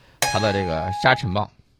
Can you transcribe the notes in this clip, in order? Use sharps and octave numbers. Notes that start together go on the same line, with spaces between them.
G#5